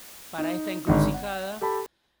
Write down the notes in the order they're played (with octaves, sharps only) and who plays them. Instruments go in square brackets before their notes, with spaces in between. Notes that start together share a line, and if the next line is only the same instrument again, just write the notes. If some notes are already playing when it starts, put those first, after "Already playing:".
[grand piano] D#4
G#1 D3 G#3 D#4
F#5
G4 A4 A5 B5